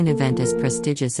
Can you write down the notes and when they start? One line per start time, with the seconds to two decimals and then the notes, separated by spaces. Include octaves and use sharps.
0.07 A#3 A4
0.31 F3
0.43 A#4
0.56 A#3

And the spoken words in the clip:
an event as prestigious